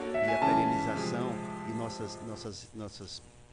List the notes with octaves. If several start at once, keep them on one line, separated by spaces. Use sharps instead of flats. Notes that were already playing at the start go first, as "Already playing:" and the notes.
Already playing: A#3 D4 F#4 A4 C#5
E5
G#5
C#3 E3 G#3 C#4 A5
C3 F3 G#3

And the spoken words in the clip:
e a perenização de nossas, nossas, nossas